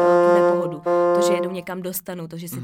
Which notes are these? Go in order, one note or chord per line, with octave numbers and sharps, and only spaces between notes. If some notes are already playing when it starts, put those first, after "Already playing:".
Already playing: F3
F3